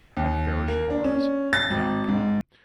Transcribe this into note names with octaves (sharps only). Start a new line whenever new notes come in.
D#2
A#3
D4
C#4
A6
G#1
G#2